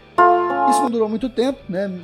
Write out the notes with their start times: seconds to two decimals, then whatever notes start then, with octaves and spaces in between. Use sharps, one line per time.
0.18 A3 F4
0.50 C#4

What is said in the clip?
Isso não durou muito tempo, né?